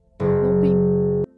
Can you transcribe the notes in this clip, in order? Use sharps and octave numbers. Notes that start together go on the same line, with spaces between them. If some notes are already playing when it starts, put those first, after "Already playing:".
F#1